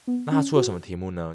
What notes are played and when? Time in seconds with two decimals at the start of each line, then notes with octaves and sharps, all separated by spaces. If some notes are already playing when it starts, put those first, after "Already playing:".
0.07 B3
0.32 C#4
0.55 F#4